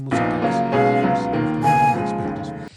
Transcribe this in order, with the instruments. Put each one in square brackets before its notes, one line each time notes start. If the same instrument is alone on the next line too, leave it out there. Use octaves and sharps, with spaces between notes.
[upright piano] A#1 A#2 F3 B3 D#4 [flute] F5
[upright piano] C#3 F#3 A#3 F4
[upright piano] B1 B2 G#3 C#4 G#4 [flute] F5
[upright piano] C#2 C#3 F#3 B3 F4
D#2 D#3 A#3 F4
[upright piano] B1 B2 A#3 [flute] G#5
[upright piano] C#2 C#3 F3 G#3
F1 D#2 C#3